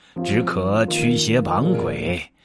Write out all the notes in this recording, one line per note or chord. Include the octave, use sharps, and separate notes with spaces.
F3 C4 F4
D#3 A#3 F4 A#4
A#2 F3 G#3 F4 A#4